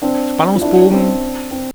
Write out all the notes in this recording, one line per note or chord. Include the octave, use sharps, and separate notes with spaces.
C4 D4
F4
D4 E4
C#4
C4 D4
C4